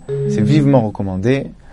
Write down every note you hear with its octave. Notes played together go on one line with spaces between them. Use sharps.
C#3 G#4
G#3
C#3
C#4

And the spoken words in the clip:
c'est vivement recommandé,